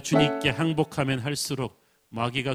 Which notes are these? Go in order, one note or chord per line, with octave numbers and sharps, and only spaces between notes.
C#4 A4 E5 F#5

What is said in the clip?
주님께 항복하면 할수록 마귀가